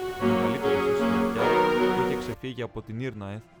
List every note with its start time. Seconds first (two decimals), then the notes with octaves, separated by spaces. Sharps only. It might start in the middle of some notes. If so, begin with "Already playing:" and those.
Already playing: F#4
0.20 F#3 A#3 C#4
0.60 F#3 C#4 G#4
0.99 F#3 A#3 C#4
1.37 D#3 F#3 B3 A#4
1.76 F#3 B3